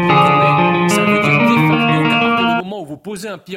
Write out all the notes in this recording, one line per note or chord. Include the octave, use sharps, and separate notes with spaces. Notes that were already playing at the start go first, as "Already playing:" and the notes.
Already playing: F3
D3 G#4
D3
D3
F3
F3
G#3
G#3
D3
A#3
D#3
A#3
D#3
A#3
A#3
A#3